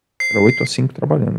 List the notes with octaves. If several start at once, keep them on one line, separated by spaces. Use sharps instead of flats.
C7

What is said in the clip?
Era 8 às 5 trabalhando.